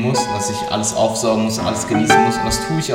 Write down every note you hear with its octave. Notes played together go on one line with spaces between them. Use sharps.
B4 G#5
F2
D#3 F#5
G4 A4 G5 A5